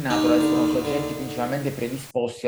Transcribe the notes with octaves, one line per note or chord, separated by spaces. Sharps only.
D#2 D#4 G4
D#2
D3
D#2
D#2
D3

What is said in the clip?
natural, sono soggetti principalmente predisposti